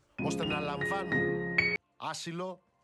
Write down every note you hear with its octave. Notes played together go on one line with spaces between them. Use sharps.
C#2 C#3 F3 D#7
F7
D#7
A#6
C#2 C#3 F3 A#6
C#7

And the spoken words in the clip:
ώστε να λαμβάνουν άσυλο